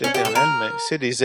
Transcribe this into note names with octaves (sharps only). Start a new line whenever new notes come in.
C#4
G4
A4
A#4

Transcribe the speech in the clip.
l'éternel, mais c'est des